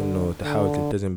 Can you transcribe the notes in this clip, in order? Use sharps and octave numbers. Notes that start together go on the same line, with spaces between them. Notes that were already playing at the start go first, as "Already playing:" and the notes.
Already playing: D3
D3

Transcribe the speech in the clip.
إنه تحاول تلتزم